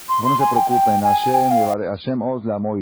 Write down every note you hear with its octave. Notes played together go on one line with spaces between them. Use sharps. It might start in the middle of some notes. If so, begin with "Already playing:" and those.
C6
C6
G#5
G5
G5
G#5
G5
F5